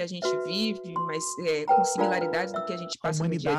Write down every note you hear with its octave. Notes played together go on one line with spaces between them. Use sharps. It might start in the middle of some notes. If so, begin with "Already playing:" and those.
F#4 B4 E5
C6
A#4 B4 G5 A#5
D4 F4 A#4 D5 F5 A#5
B4
E5 E6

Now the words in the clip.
a gente vive, mas é, com similaridades do que a gente passa a no dia